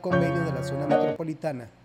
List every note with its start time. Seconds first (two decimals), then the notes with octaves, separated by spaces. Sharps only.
0.10 F2 C#3 C#5 C#6 G6
0.89 A#3 D4 A#4 C#5 D#5 F#5